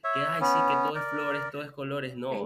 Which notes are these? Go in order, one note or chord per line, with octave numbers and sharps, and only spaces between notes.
C#5 E5
B3 C#4
A#4 D5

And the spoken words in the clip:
que, ay, sí, que todo es flores, todo es colores, no.